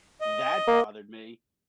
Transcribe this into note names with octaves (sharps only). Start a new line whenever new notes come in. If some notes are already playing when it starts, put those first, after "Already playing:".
D#5
A#3